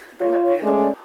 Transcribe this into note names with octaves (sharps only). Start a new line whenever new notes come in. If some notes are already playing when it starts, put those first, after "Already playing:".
F4 C#5
G#3 A3 C#4 D5